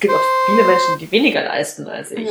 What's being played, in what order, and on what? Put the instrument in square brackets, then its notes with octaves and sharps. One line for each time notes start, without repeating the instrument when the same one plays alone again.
[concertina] C5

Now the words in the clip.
gibt auch viele Menschen, die weniger leisten als ich.